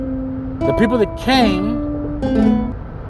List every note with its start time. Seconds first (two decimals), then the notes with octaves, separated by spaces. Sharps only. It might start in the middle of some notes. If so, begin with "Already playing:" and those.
Already playing: C4
0.61 E4
1.34 C4
1.42 D4
2.22 C4
2.35 A3
2.42 B3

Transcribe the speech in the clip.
the people that came,